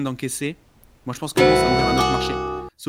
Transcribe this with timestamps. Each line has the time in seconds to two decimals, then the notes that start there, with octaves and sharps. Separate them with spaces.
1.37 C2 F#2 A2 E3 F#4 C5 F#5
1.98 G2 F#4 G#5 D6 D#6